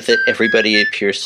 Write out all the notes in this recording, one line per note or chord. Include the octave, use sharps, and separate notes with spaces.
G6
G#6
A6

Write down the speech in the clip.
that everybody appears